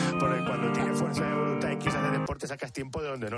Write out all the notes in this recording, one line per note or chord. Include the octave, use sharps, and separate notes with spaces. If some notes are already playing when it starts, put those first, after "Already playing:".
Already playing: D3 F3 C4
D#5
D3 G3 A#3
D3 G3 A#3
D#3 G#3 C4 D5